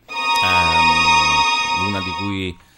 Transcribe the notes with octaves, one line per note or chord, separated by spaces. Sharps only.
A#5 C#6 D#6